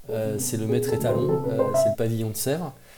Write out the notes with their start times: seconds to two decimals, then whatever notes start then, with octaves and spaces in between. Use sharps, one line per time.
0.09 G#3 A4
0.24 C3
0.39 B3
0.54 C3
0.69 B3 G#4
0.84 C3 A4
0.99 D2
1.08 C5
1.13 D2
1.29 C3 A4
1.44 C3 B4
1.59 C3 C5
1.74 E5